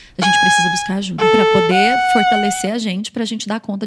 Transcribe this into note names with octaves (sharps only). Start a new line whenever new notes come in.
G#5
A4
F#5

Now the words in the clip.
a gente precisa buscar ajuda para poder fortalecer a gente, para a gente dar conta